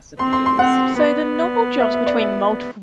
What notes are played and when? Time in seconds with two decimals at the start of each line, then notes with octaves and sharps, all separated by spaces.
0.19 C4 C6
0.33 C6
0.46 C6
0.59 C4 F#5
1.00 B3 D5
1.80 E5
1.94 E5
2.06 D5
2.20 E5